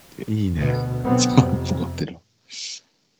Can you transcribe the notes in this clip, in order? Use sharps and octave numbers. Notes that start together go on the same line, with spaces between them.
D2 B2 B3
B2 D3 F#3 B3 C4
F2 C3